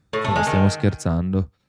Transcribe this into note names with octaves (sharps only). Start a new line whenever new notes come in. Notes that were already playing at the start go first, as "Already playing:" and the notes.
A2
A3
G#3
D#3